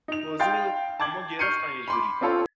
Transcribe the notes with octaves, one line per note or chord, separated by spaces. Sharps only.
D#4 F7
F5 G5 C6 G6 A6 C7
A5 D6 G#6 F#7
C#6 F6 G6 C7 C#7 D#7
B5 C6 D6
C4 C#4 F4 A4 C#5 C6